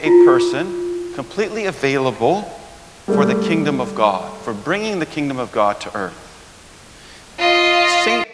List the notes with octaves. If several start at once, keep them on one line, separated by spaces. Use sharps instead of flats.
E4 F4
G3 A3
F4 D#5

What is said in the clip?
a person completely available for the kingdom of God, for bringing the kingdom of God to earth. St.